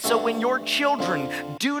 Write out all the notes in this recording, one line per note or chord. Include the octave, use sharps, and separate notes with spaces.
G2 E3 A3 E4 F#4
F2 D3 F3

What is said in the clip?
so, when your children do